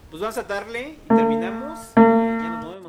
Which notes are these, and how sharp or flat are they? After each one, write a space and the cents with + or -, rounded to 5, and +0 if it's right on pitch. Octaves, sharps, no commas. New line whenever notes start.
A#3 -45
A#3 -40